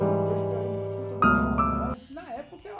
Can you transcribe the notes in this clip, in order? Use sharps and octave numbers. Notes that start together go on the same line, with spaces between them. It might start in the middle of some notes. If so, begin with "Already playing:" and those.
Already playing: G#2 E3 G3
C#2 B2 F#3 A3 D#6 F6
D6 E6